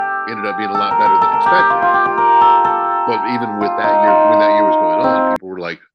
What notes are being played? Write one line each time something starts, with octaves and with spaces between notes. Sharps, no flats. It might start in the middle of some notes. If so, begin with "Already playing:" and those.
Already playing: G4 A4
A4
A#4
A4
A4
A#4
G4
G4
F4
F4
G4
G4
A#4
A4
A4
F4
D#4
F4
C4